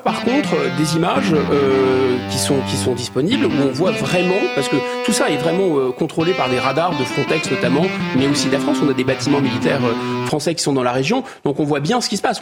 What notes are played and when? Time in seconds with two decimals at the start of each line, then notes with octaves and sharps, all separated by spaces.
0.08 A3
0.27 G3
0.44 F3
1.16 G2
1.35 F2
1.52 G2
1.70 G2
3.33 A2
3.50 C3
3.87 A3
4.04 B3
6.20 C4
6.92 D4
7.10 E4
7.28 F4
7.46 G3
7.64 F3
7.82 G3
8.00 F3
8.18 E3
8.31 D3
8.36 C3
9.08 B2
9.26 C3
9.44 A2
9.62 B2
9.80 B2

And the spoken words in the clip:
par contre, des images euh, qui, sont, qui sont disponibles, où on voit vraiment, parce que tout ça est vraiment euh, contrôlé par des radars de Frontex notamment, mais aussi de la France. On a des bâtiments militaires français qui sont dans la région, donc on voit bien ce qui se passe.